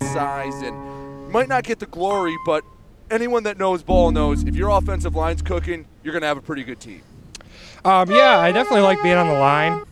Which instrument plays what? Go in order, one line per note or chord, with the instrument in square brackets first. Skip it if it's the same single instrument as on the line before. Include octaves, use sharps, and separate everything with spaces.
[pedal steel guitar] C#3
C6
[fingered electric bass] D#1 A#3 D4
[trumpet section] D5
[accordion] G#4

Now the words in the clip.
size, and might not get the glory, but anyone that knows ball knows if your offensive line's cooking, you're going to have a pretty good team. Um, yeah, I definitely like being on the line.